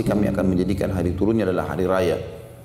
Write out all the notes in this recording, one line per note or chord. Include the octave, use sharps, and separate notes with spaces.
C#2 G3 C#4 D4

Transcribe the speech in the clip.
kami akan menjadikan hari turunnya adalah hari raya.